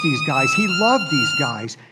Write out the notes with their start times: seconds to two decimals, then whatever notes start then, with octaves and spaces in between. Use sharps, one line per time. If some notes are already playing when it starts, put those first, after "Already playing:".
Already playing: D#6
0.32 E6
0.71 F6
1.09 F6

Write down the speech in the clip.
these guys. He loved these guys.